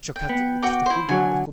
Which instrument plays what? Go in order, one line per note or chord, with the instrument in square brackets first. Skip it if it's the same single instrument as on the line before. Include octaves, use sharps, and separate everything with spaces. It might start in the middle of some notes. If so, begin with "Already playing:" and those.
[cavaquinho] G5
[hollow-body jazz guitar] B3
[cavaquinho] F#4 G5 D6
E4 C5
[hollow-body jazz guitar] D3 F#3 [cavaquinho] G#5